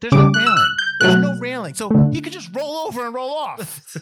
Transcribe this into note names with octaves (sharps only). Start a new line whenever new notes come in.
C#3 G3 D6
F#6
E6
F#6
G6
B2 F#3 A3 F#6
D3 A3